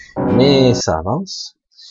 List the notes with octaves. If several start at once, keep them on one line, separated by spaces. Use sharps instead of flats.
C#2 B2 F#3 C#4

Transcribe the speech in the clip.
mais ça avance.